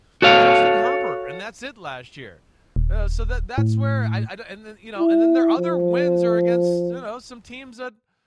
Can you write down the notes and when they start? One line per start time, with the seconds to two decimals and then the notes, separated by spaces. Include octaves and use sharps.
0.22 F#4 A4 C#5 F5
2.76 D#1
3.58 A2
4.98 E4
5.57 F3